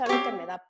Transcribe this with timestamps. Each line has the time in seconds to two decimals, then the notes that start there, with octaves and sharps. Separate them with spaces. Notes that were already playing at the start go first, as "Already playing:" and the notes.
0.06 C#5
0.09 G4
0.12 C4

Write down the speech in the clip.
algo que me da